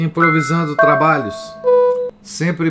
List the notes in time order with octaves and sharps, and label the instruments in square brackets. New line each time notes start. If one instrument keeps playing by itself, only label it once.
[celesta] E6 F#6 C7
E5 C#6 G6
[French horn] B4